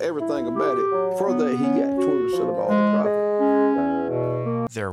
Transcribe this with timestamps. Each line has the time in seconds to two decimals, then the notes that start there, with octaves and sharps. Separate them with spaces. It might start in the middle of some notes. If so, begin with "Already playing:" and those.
0.20 E4
0.56 G4
0.92 F#3
1.27 B3
1.63 C#4
1.97 F#4
2.33 F3
2.69 G#3
3.04 G#3
3.40 C#4
3.75 E2
4.10 B2
4.46 A#3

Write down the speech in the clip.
everything about it. For that, he got 20% of all the profit. There